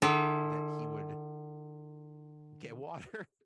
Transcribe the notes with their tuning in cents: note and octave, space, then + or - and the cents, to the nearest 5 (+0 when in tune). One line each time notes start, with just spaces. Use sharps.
D3 +45 E4 +0 A4 -40